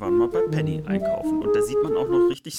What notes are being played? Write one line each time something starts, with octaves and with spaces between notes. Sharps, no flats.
F4
A4
D#3
G3
E5
D#4
G#4
G#4
A4
F4